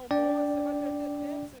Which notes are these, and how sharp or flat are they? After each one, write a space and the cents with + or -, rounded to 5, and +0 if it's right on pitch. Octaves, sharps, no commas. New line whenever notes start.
D4 -25 D5 +0 G5 +0